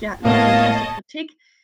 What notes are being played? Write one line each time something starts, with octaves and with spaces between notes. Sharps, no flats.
A2 A#3 B3 C#5 D#5 F5 A5